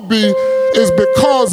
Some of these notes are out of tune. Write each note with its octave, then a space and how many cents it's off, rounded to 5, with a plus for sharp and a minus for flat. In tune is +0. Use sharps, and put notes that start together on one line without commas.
C5 +5
C5 +5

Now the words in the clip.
be is because